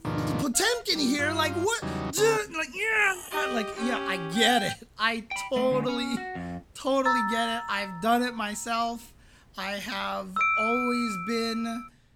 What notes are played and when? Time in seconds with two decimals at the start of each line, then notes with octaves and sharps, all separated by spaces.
0.05 D#2 G#2 B2 D#3 F3 D4
0.54 F5
0.95 G3
1.18 G2 F4
1.82 E2 C#3 F#3 G3 D#4
2.17 D3 C4 G#4 A5
3.31 G4 D#5
3.75 C#4 G4
4.34 G5
5.31 G5 B5
5.56 A3 C4
5.71 D3 G#3
5.88 C#4
6.17 F#4
6.35 F2
7.05 A#5 E6 A6
10.36 E6 D7